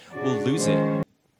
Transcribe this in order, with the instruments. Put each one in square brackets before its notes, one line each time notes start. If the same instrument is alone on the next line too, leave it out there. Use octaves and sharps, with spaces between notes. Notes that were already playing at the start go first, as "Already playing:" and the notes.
[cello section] C#3 D4 F#4 D5
D#3 F3 G#3 C#4 C5 C#5